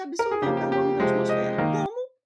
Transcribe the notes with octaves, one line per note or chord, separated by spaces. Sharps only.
A#4
G#4
C#3 F3 A#3 G4
G4
G4
C3 F3 G#3
D#5
D#3 A#3